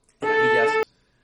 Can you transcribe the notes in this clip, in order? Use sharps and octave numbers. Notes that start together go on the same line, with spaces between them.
A4